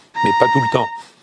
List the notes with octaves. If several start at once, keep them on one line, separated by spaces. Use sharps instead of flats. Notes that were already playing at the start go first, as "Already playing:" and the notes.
A#5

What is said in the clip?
mais pas tout le temps.